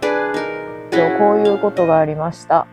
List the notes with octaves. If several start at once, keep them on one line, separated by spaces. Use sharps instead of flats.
D4 G#4 B4 D5
D#4 A#4
C#4 E4 F#4 G#4
F5
D#5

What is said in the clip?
今日こういうことがありました。